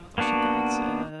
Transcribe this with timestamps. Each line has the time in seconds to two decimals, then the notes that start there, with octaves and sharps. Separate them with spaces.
0.18 A#3 B3 D4 F#4